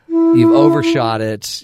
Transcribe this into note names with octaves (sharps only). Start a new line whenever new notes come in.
E4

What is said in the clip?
you've overshot it.